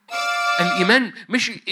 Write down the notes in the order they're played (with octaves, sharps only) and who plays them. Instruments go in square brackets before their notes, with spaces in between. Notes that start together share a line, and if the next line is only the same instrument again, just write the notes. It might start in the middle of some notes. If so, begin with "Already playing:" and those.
[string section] D5 D6 E6 [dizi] F5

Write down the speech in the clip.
الإيمان مش